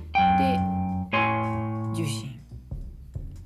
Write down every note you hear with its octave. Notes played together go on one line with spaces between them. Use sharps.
F#2 G5
A2 C#5 G#5 C6